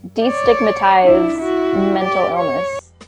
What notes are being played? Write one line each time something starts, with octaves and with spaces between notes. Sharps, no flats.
C#5 D5
D4 E4
E4 F#4
G4 D5
C#5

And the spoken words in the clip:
destigmatize mental illness